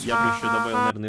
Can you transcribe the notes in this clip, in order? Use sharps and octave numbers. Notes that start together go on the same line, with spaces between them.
A#3
A#3
B3